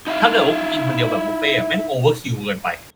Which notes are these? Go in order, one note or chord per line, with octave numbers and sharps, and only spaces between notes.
D#4 E4 E5 F5